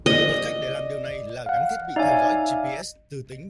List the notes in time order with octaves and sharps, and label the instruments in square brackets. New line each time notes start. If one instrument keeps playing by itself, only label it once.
[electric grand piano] D5 [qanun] D#5
[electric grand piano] F5 F#5
[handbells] D#4 C#5 G#5 [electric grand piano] D5 E5 F5